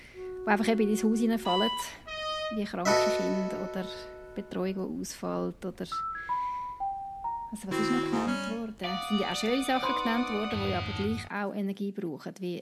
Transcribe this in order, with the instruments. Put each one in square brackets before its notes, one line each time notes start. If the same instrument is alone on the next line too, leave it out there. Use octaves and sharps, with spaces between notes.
[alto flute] F#4
[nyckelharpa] B5
[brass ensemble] D#5
[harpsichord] F#4 A4 B4 D#5 E5
[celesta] E6
G#6
B5
G5
A#5
[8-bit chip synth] D#3 E4 F#4 [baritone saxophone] C4
[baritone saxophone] G#2
[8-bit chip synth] G3 [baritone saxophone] C#4
[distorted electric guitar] D5 [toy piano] F5 [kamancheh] F#5 D#6
[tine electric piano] D#4 B4 [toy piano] C5 B5 C6
[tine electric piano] F2 G#2 D#3 [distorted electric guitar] C#5 A5